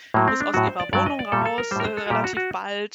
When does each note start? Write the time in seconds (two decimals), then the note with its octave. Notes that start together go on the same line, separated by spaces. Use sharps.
0.14 A2 F#3 A#3
0.28 C4
0.40 D4
0.54 A2 F#3 F#4
0.67 C5
0.80 D5
0.93 G2 F#3 D5
1.06 D#5
1.19 D5
1.32 A#2 G3 A4
1.46 A4
1.58 A#4
1.71 G3 C5
1.76 A2 A#4
1.84 C5
1.97 A4
2.06 F#4
2.10 A#2 G3 G4
2.24 F#4
2.37 F#4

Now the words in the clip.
muss aus ihrer Wohnung raus, äh, relativ bald.